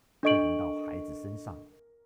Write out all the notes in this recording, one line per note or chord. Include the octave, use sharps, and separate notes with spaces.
D4 A4 D#5 C#6 D7 F#7